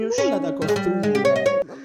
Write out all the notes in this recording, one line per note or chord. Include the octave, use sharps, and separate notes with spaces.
C#4
G3
G#3
G3
G#3
G4
C#5
D#5
C#5